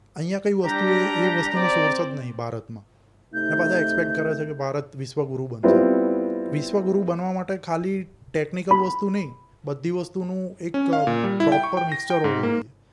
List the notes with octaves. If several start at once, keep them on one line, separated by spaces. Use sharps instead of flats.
G3 D4 G4 A#5
C4 D5
C3 A3 D#4 G6
G3 B3 C4 E4 F4
B5
C#4
F5
A#2
G3
E4
G5
C#6
G5
A#6
G5
G#2
A#3